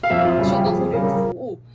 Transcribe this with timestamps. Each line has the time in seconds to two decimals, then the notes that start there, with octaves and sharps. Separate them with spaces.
0.03 F5
0.10 F2 E5
0.25 F4
0.37 C#3 G3
0.52 G4
0.65 F2 G#4
0.93 C#3 G3 A#4